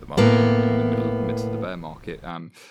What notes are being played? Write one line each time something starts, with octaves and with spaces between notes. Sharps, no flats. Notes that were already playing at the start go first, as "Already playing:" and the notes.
A2 A#3 B3